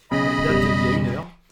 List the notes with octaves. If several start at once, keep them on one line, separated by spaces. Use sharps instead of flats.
B1 C#3 D#5 B5
F2 B2 G3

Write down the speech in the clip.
Elle date d'il y a une heure.